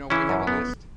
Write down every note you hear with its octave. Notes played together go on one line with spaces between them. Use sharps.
E3 C#4 E4
F#2
B3